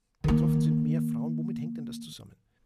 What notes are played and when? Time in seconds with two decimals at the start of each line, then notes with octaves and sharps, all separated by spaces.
0.24 D#3 A#3